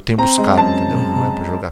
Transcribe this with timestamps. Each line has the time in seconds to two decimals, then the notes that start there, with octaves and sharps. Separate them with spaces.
0.18 C4 A#5
0.38 G#3
0.57 F#2 A5